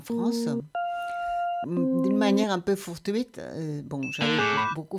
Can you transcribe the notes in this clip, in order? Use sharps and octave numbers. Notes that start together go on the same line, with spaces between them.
A#3
F5
C4
E7
D3 A#3
A2 G#4 D6 F#6 G6
B5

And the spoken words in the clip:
France d'une manière un peu fortuite. Euh, bon, j'avais beaucoup